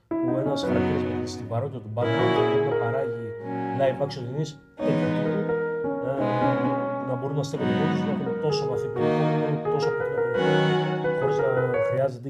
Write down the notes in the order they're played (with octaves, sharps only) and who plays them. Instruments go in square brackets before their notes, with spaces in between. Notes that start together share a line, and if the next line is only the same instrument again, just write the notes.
[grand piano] E4
D#4
C#4
[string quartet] F#2 C#3 F#3 B3 D#4 [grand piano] B4
[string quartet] A#2 A#3 C#4 E4 [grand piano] A#4
[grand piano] F#4
G#4
G#4
A#4
[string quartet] A#2 F#3 C#4
[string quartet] E3 G#3 B3 D#4 [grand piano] C#5
[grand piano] B4
A#4
A#4
C#4
[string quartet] B2 G#3 B3 [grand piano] D#4
[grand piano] C#4
C#4
[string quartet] G#2 F#3 B3 D#4 F#4
[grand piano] A#4
G#4
A#4
[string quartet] D#3 A#3 D#4 [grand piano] F#4
[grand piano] G#4
A#4
B4
A#4
[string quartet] D#3 F#3 C#4 F#4 [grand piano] B4
[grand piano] B4
G#4
A#4
B4
C#5